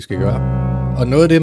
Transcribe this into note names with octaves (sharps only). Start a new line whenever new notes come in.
C2 F#3